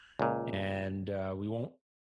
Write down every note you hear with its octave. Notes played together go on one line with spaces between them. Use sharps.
C#2 A#2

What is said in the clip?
And uh, we won't